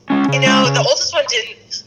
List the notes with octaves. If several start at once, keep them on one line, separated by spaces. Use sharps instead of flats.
G#3 C#4
C#3
G#3 C#4
C#3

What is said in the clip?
You know, the oldest one didn't.